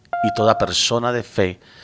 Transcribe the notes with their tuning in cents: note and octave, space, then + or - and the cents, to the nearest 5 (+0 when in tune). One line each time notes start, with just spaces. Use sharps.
F5 +0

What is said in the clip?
y toda persona de fe